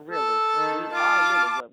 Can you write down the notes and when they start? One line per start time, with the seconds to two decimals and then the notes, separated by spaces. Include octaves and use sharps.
0.11 A4
0.56 D#3
0.93 F4 A5 D6